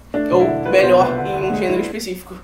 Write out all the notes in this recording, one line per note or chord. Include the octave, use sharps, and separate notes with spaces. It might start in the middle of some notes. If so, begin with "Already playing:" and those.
A3 D4
E1
E4
D3
F4 B4
B2 C5
C2 B4
D3
D2
G#3
E4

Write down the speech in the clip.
Ou melhor, em um gênero específico.